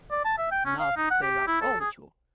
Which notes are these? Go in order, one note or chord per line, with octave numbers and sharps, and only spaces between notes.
D5
A5
E5
G5
C#4
F5
D#4
F#5
G4
E4
A4
G#4